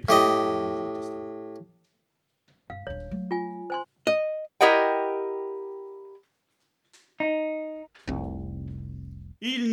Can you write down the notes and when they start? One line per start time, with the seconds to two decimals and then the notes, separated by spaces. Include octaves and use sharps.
0.09 A2 G4 D#5
2.70 G2 F5
2.87 D#1 D4 C#5
3.11 F#3 A3
3.31 F4 G#5
3.70 C5 G#5 C6
4.07 D#5
4.61 E4 G4 A#4 D#5 F#5 G5
7.20 D#4
8.08 F1 C2